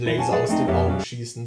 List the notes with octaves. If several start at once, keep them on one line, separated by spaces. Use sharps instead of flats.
E3 E4
C#4 A4 F#5 G#5 A5
G#4 B4 D5 E5 F#5
A3 C4 D#4
F2 B3 G4 A#4 C#5 E5
C#3 F#3 G3 C#4